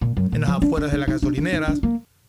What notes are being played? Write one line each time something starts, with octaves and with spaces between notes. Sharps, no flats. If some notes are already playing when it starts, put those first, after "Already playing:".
A#2
F#2
A#2
F3
D4
D4
D4
D#4
D4
D4
D#4
D4
A#3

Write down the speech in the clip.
en las afueras de las gasolineras,